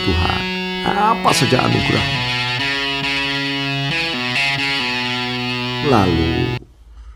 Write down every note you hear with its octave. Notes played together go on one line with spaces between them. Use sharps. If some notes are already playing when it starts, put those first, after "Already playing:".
Already playing: F#3
E3
C#3
B2
C#3
C#3
E3
B2
C#3
C#3
B2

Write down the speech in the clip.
Tuhan. Apa saja anugerahmu? Lalu